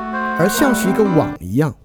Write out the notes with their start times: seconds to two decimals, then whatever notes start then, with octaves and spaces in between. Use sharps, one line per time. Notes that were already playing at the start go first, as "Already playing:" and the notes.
Already playing: A3 F#4
0.13 C5
0.35 F#5
0.54 A#3
0.58 G3 A3
0.82 G3 C4
0.95 C4
1.04 G3 D4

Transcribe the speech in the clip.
而像是一个网一样。